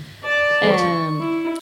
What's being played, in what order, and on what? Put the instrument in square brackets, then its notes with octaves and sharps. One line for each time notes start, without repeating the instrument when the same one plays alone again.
[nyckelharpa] D5 A5
C#6
E4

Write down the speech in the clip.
ehm,